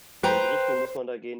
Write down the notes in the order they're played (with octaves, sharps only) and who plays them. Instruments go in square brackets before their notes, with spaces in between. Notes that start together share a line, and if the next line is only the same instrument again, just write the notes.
[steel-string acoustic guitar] B4 G5 A#5 [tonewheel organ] C5